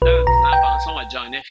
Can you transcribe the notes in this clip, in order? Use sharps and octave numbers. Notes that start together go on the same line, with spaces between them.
B1 B4
B1 A#5
G5